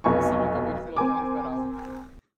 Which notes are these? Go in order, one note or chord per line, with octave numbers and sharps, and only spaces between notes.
F1 B1 A4 G#5 C#6
C4 A#4 G#5 D6